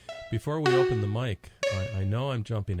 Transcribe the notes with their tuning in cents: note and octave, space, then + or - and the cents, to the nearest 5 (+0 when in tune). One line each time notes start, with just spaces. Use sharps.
E5 +0
F#4 -5
C#5 -10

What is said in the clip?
before we open the mic, I, I, know I'm jumping